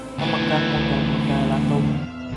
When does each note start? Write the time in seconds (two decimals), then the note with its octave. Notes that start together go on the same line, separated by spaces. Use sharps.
0.18 D2 E3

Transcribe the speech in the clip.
memegang modal-modal atau